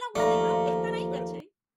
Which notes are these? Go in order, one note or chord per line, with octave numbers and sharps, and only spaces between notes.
D#2 F3 A3 D5 F5 A#5